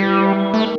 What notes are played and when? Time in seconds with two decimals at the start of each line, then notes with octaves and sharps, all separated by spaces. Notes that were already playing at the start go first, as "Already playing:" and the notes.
Already playing: G3
0.54 A3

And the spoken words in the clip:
et, euh,